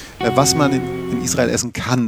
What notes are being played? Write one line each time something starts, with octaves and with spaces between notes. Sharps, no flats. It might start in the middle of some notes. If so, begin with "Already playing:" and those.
F2 C3 F#4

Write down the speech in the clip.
äh, was man in, in, Israel essen kann.